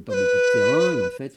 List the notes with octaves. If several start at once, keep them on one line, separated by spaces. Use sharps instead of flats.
C5
B4